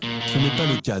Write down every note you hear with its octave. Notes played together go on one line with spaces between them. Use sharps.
A#2
A#2
B2
D#3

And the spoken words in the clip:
ce n'est pas le cas